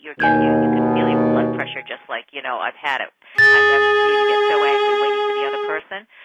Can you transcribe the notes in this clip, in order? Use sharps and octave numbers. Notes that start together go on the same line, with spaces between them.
D#2 B2 G#5 G6 G#6
G#4 A6